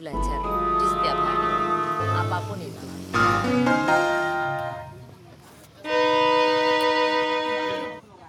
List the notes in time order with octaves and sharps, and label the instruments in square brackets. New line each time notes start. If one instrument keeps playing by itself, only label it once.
[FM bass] G1 [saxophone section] E2 A3 [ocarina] B5
[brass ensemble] D#3 A3 F4 [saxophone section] F#3 G#3 [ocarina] D#6
[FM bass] G#2 [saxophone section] C#4 D#4 A4
[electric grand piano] G#1 A#2 D#6 F6
B3 C#4
D#4 C5 G#5 C6 F6
F4 D#5 G5 A#5 F6
[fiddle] D#4 B4